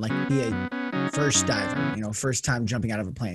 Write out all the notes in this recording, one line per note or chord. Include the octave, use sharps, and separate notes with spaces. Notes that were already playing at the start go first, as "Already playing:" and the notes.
C#3 F#3 B3 C#4
C4
F#2 B3
B3 C#4
C#3 F#3 C#4 D#4
C#4 D#4
F#2 C#4 D#4
C#4
C4 D4
C#3 E3 B3 C#4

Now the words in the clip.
like be a first diver, you know, first time jumping out of a plane?